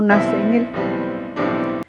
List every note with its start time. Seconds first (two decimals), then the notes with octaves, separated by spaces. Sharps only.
0.10 B1 A2 E3 G3 C4 E4 E5
0.74 B1 A2 E3 G3 C4
1.36 B1 A2 E3 G3 C4 D4 D5